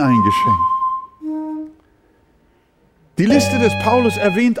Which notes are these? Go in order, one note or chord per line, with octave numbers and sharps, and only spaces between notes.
C6
D#4
G2 D5 G#5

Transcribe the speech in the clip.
eingeschenkt. Die Liste des Paulus erwähnt